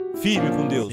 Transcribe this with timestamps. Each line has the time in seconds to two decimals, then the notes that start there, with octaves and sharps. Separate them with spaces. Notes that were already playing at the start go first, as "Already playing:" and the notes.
Already playing: F#4 G4
0.14 E4
0.35 A#2 F3 A#3 C#4 D4 F4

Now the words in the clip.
firme com Deus.